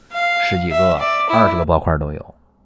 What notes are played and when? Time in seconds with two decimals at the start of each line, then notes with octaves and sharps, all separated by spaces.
0.13 F5
0.71 E5
1.00 D5
1.29 E4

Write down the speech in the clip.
十几个、二十个包块都有，